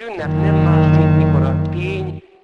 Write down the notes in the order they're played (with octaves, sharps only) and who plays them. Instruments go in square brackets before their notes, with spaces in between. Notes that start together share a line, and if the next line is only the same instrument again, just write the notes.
[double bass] F#1 D#3